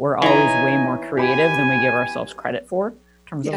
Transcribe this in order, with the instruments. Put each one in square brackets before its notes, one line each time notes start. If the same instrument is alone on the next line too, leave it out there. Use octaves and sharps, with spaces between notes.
[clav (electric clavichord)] E3 [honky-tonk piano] D#4 [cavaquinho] C#5 A#5 [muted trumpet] G#5
[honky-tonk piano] G4 B5 [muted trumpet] G#5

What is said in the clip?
We're always way more creative than we give ourselves credit for in terms yeah.